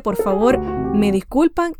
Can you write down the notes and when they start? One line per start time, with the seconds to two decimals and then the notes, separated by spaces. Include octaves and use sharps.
0.10 A#4
0.19 A4
0.30 G#4
0.41 G4
0.50 D2 F#4
0.68 F#4
0.76 C3 E3
0.84 G4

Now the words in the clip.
por favor me disculpan